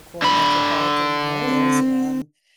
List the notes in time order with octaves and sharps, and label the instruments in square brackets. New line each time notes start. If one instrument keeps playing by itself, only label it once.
[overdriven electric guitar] D3 B5
[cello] C4